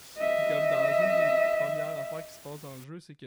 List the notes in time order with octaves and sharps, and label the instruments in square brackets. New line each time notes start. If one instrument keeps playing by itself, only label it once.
[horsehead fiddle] D#5 E5